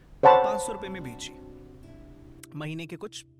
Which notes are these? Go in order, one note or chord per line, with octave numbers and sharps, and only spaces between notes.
C5 C#5 F#5 A5 B5